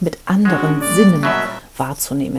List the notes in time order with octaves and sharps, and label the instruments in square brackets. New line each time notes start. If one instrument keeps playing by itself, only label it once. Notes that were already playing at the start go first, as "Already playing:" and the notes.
[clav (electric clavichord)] G#3 [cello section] C#4 D4 [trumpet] F#4
[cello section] A#2 G3 [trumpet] D5
[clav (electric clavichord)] F#2 B2 F#3 [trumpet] E5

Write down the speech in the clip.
mit anderen Sinnen wahrzunehmen,